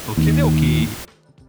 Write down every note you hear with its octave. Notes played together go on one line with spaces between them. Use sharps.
D#2